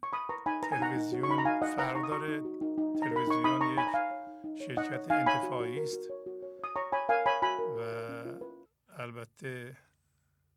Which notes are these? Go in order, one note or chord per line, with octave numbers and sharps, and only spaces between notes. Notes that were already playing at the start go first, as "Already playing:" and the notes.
C#6
B4 B5 D#6
B4 A#5 C#6
D#4 G#5 B5
B4 A#5
G#5
D#4 F#5 A#5
D#4
F#4
C#6
D#4 B5
A#5
D#4 F5 G#5
D#4 D#5 F#5
B4 F#5 A#5
D#4 A#5 C#6
D#6
F#4 A#5 C#6
D#4
F#4
D#4
D#4
D#4
A#5
A#4 B5
D#4 C#6
D#4 B5 D#6
D#4 A#5 C#6
C#5 G#5 B5
A#5
D#4 F5 G#5
C#5
D#4
D#4
C#5
D#4 D#5 F#5
C#5
D#4 F5 G#5
C#5 G#5 B5
F#4
F#4
A#4
F#4
C#5
F#4
C#5
C#5 D#6
C#5 A#5 C#6
C#5 G#5 B5
A#4 F5 G#5
C#5 G#5 B5
F#4 G#5 B5
A#4
A#4
A#4
C#4
F4
B4